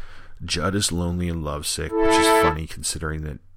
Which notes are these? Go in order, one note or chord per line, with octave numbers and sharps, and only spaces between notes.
E4 A4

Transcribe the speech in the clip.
Judd is lonely and lovesick, which is funny considering that